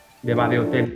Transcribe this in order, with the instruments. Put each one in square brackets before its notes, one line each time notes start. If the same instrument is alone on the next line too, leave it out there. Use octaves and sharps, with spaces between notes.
[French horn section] A2 F3 A3 D4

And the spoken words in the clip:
de Bade Hotel.